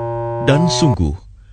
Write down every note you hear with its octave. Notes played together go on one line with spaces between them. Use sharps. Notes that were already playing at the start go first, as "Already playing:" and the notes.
Already playing: A#2
B2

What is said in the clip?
Dan sungguh,